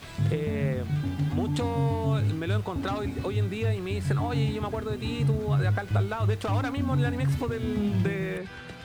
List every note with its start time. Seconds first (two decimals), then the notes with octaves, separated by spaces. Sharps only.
0.18 G#2 D3
0.32 E3
0.46 F#2 A3
0.61 D3
0.75 F#2
0.89 D3
1.03 F#2 C#4
1.18 D3 C#4
1.32 F#2 B3
1.47 D3 D4
1.61 F#2 C#4
1.75 C#3 C#4
1.90 F#2 D4
2.04 C#3 C#4
2.18 G#2
2.47 G#2
2.75 E2 C#4
2.90 B2 C#4
3.04 E2 C#4
3.18 B2
3.33 G#2
3.62 G#2
3.90 F#2
4.05 C#3
4.19 F#2 D4
4.33 C#3 C#4
4.47 E2 D4
4.62 B2
4.76 E2
4.90 B2
5.05 E2 D4
5.19 C#3
5.33 E2
5.48 C#3
5.62 G#2
5.90 G#2
6.20 G#2
6.48 G#2 D4
6.62 C#4
6.77 F#2 B3
6.90 C#3 D4
7.05 F#2 C#4
7.20 C#3
7.34 E2
7.48 B2
7.63 E2 B3
7.77 B2 G#3
7.91 G#2 F#3
8.05 E3
8.20 E3